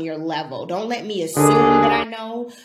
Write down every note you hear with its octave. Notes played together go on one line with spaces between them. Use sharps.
D#2 D3 D4 G#4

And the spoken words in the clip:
your level. Don't let me assume that I know.